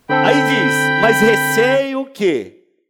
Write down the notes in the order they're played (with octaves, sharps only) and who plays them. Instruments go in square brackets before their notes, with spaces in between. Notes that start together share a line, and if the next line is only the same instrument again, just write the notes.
[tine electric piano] D3 C4 A4 [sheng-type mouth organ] G5 B5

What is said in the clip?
aí diz: Mas receio que